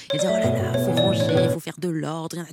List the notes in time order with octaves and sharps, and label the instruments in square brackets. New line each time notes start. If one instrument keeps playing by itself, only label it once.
[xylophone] C#5
D5
[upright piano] A3 [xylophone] E5
[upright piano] B2
B2
[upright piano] B3 [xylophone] C#5
[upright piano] E3
[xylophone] D5
[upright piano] A2
[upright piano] D4 [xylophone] C#5
[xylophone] B4
[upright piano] B2 [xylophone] C#5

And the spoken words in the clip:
Elle disait, oh là là, faut ranger, faut faire de l'ordre, il y en a